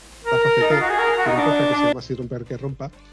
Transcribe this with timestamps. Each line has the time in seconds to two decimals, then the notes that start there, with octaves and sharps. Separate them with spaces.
0.25 A#4
0.44 A#4
0.62 D#4
0.71 F4
0.81 F#4
0.89 G#4
0.99 A#4
1.18 F#4
1.27 D#4
1.37 D4
1.74 D4